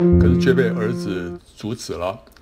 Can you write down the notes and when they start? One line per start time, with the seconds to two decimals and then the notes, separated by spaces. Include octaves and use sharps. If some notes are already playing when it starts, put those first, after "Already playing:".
Already playing: F3
0.12 F2
0.20 G2
0.26 F2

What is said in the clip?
可是却被儿子阻止了。